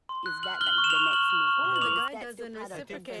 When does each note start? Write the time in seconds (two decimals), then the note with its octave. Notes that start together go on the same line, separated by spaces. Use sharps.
0.09 C6
0.26 F#6
0.43 F6 F#7
0.61 F6 G7
0.66 F#7
0.78 C#6
0.84 E7
0.90 F7
0.95 C#6
1.13 F6 F#7
1.30 F6
1.47 C#6
1.65 C#6
1.76 F#7
1.81 D6 F7